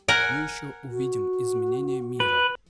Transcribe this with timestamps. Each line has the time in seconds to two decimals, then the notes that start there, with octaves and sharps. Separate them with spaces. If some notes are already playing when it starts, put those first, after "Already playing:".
0.08 A#4 F#5 G#5
0.90 F#4
2.20 B4